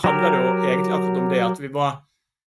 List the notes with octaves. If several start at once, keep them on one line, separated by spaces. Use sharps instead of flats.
F#3 G4 A#4